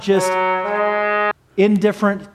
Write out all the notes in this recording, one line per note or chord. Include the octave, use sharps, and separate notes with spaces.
F#3
G#3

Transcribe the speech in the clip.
just indifferent